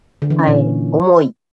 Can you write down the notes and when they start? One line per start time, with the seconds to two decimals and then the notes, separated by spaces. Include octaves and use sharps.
0.22 D3
0.30 E3
0.39 C#4
0.47 A#2